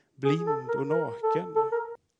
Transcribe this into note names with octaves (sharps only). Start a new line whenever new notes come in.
G#4
A4
A#4
A#4
A4
A4
A#4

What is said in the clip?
blind och naken.